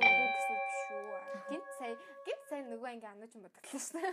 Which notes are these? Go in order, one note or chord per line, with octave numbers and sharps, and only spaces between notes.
C#5 G5